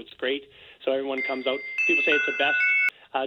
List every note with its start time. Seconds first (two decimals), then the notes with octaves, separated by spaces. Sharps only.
1.18 C7
1.78 E7
2.12 F#6
2.60 C#7